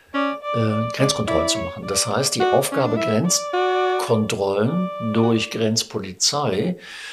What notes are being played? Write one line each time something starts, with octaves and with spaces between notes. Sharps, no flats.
C#4 D5
D5
D5
G#3 D5
E4 D5
C#5
D5
F#4 D5
C#4
D4
E4 E5
D5
F#4
D5
F#4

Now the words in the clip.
äh, Grenzkontrollen zu machen. Das heißt, die Aufgabe Grenzkontrollen durch Grenzpolizei